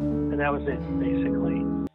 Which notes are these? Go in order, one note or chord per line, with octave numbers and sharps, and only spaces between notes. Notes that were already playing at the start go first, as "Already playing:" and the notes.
Already playing: D2 D3 D4
A3
D3
D2
E3
F#2
B3
G#3
E3